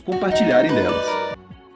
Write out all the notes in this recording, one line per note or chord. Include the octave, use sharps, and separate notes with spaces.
F#4
D#4
D#4
B4
D5
A#4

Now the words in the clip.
compartilharem delas.